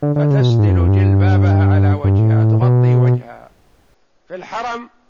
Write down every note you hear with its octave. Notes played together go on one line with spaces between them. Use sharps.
D3
D3
C#3
B2
A#2
G#2
F#2
F2
G2
G2
A2
B2